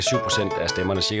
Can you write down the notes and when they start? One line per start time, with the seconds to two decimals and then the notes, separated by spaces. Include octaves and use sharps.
0.07 E5
0.14 A2 C#5
0.32 B4
0.41 A3
0.51 A4
0.68 A2 B4
0.95 A3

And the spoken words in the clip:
7% af stemmerne, cirka